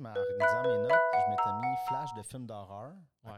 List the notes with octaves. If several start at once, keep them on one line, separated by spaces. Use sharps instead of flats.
B4
E5 B5 F#6
B4
E5 B5 F#6
F#5
A#5 E6
F#5
A#5 E6